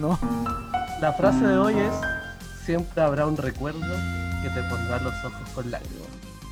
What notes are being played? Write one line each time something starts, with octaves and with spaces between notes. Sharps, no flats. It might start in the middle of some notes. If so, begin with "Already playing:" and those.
A#2
E6
F#5
F#5
C3
F1
G6
F2 F5